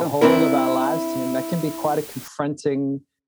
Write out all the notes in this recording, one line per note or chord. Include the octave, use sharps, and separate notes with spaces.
C4 D4 E4 A#4